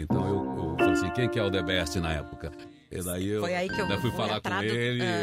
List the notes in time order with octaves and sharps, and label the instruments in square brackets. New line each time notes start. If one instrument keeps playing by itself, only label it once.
[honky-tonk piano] C2
D4 F4 E7 F#7
[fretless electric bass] C2 F2 G#2 [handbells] A#5 G6
[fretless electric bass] A3